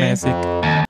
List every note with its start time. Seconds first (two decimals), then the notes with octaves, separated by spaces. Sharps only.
0.22 F2
0.63 D#2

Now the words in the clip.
mäßig.